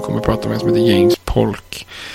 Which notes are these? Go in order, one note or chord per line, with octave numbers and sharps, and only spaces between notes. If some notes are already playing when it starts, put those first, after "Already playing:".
Already playing: G#3 C4
F#4
F3
F4